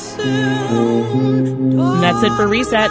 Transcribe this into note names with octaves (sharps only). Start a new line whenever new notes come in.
C3
A#2
C3
C3
A#2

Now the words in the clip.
And that's it for Reset.